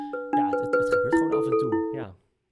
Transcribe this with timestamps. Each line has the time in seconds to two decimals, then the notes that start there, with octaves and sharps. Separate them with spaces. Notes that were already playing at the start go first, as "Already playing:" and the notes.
Already playing: D4
0.13 B4
0.33 D4
0.53 B4
0.73 B4
0.92 B4
1.13 E4
1.32 A4
1.52 A4
1.72 E4